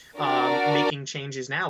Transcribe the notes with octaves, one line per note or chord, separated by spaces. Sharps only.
D4 F#4 A#4 D5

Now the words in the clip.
um, making changes now.